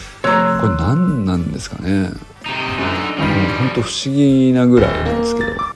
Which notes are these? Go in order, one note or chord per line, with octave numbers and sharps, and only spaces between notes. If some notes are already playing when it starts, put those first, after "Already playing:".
C3 F3 A3 C#5 A#5 C6 E6 F#6
C3 D#4
F#2 D3 D#4
G2 D#3 F3 G3 C#4
D#1
A#3
A6
D6